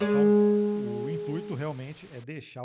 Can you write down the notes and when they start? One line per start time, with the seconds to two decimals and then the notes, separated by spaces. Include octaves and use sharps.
0.01 G#3 G#4 D5